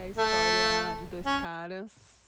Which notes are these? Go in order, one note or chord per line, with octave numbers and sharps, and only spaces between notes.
A3
C#4